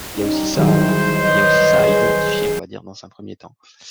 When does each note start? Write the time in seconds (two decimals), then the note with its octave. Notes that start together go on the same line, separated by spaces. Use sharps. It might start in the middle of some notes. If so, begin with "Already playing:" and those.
0.15 G3 C#4 D#4
0.57 D#3 F#3 G3 D#4 E4 G#4 C5
1.16 B4 C#5 D#5
1.78 G#4